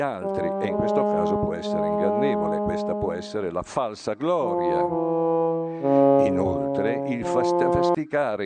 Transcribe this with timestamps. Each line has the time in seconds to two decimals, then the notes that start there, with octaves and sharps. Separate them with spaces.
0.22 G3
0.69 G#3
1.62 G#3
4.43 F3
4.89 E3
5.82 C#3
6.29 C#3
7.23 F3